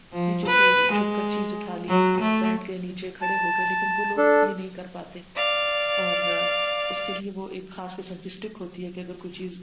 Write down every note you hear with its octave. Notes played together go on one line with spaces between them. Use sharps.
F3
B4
G#3
F#3
A3
A5
D4 A4
D5 F5